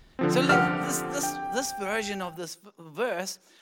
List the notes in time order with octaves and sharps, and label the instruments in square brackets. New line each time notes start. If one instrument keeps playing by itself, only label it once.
[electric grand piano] D3 F3 C4
[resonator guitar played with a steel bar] G4 F#5 [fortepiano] F6
[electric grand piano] G5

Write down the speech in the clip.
So let this this this version of this verse